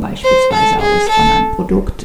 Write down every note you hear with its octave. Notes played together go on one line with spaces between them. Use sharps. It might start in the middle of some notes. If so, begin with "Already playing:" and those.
C5
A4
G#4
A4